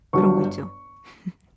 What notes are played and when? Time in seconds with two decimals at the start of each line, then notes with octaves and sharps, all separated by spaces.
0.13 G1 G2 F#3 C#6